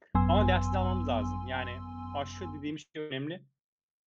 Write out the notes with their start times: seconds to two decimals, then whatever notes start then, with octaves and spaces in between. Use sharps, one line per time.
0.15 G#1 F#2 B3 G#5 C6 E6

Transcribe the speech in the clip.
Ama dersini almamız lazım. Yani aşı dediğimiz şey önemli.